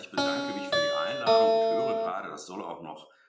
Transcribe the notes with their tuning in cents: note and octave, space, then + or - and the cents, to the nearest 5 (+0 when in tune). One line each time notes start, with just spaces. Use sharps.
C#4 +25
D5 -35
A3 +35